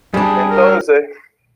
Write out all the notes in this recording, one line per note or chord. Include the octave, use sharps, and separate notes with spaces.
G3 D4 G#4
A#4